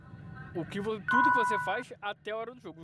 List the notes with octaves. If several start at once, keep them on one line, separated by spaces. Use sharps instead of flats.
B5 C6 F#6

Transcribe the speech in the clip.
o que tudo que você faz até a hora do jogo.